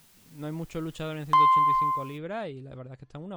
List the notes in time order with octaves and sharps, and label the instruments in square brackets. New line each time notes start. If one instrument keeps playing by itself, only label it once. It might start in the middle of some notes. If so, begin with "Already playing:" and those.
[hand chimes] C6